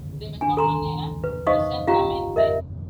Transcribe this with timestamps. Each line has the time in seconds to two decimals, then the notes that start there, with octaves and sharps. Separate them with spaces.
0.41 D4 G#5
0.57 A4 A#5 C6
1.24 B4
1.47 D#4 C5 D#5 F5 C#6 D#6
1.87 C#4 F4 G4 F5 A#5
2.36 A#4 D#5 E5